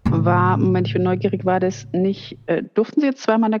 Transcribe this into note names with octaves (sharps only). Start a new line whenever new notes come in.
A2 C#3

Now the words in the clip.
War, Moment, ich bin neugierig, war das nicht, äh, durften Sie jetzt zweimal in der